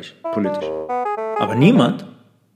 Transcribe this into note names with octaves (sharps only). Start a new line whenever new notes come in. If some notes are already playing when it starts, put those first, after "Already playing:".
E4
D4
D#2
B3
G#4
A3
G#4
A4
G3
A#2